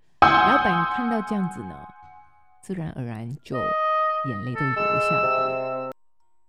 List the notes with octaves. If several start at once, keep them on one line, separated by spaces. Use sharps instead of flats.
F#5 G#5 C6 D#6 E6 G6
D#5
A4
G#3 E6
C3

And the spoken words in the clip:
老板看到这样子呢，自然而然就眼泪都流下来了。